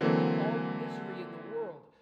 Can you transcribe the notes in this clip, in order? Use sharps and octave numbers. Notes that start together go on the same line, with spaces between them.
D3 E3 F#3 A#3 C4